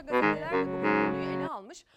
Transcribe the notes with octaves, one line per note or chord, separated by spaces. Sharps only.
B2
G#2 D#3
F#2 C#3 F#3
G#2